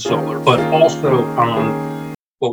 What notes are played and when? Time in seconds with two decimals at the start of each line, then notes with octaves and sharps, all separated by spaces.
0.05 D#3 A#3 C#4 F4 G#4
0.55 D#3 A#3 C#4 F4 G#4
1.06 D#3 A#3 C#4 G#4
1.56 D#3 A#3 C#4 G#4